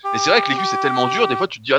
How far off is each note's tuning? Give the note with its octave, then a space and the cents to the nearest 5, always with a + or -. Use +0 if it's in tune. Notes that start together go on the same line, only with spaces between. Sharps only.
G4 +20
G4 -25